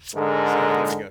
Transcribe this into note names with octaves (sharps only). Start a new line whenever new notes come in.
G#2 D3 G#3 A4 A#4